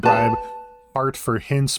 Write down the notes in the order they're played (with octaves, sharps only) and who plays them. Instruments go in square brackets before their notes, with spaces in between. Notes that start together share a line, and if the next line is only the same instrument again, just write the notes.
[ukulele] B4 A5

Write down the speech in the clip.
bribe Hart for hints,